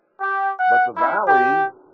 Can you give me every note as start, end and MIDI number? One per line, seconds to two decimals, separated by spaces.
0.19 0.50 67
0.60 0.85 78
0.96 1.15 64
1.27 1.64 67